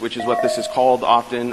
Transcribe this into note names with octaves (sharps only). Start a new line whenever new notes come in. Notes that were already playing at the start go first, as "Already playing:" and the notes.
F5
C#6
F5
E5
D#5